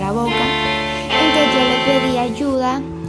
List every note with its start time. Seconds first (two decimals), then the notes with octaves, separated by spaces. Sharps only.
0.26 A3 F4
1.09 A3 C4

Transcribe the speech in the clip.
la boca. Entonces yo le pedí ayuda,